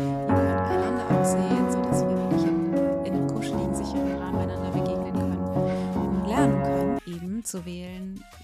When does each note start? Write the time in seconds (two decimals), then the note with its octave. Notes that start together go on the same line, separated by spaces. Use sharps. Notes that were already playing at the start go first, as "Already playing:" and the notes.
Already playing: C#3
0.29 F#2
0.70 F#4
1.10 F#3
1.50 B3
1.92 F#3
2.31 E3
2.73 C#4
3.13 C#3
3.53 C#2
3.94 C#4
4.33 F#2
4.74 F#3
5.15 F#2
5.56 F#3
5.96 C#2
6.36 C#3